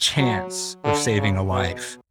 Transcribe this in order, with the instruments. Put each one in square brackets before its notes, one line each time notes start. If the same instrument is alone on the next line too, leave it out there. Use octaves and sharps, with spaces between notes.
[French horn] F#3
D3
C#3
B2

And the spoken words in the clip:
chance of saving a life,